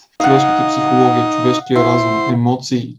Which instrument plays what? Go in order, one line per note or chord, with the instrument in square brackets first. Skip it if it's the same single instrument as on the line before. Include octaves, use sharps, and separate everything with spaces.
[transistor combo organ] D#4 [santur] F5 F#5
[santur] E4 [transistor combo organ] C5